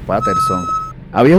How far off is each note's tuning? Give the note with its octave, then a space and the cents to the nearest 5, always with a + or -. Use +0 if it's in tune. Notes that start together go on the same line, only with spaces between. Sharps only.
E6 -35